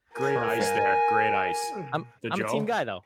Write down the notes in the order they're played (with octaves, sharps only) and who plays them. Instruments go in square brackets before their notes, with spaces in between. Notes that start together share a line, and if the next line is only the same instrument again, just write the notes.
[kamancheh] A#4 G#5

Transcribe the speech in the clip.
Great Perfect. ice there. Great ice. I'm, I'm a team guy though.